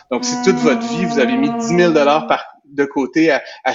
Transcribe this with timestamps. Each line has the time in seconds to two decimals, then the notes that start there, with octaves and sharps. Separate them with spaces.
0.18 B3
0.60 A#3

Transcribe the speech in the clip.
Donc, si toute votre vie, vous avez mis 10 000 dollars par de côté à,